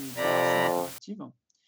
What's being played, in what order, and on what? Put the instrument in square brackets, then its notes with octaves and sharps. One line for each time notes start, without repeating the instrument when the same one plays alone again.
[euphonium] F2 [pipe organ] C3 A#5 B5 [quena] D5